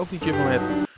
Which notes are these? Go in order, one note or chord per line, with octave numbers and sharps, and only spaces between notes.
G2 A4
G4
F#3
F#4
F#3 D#4
D4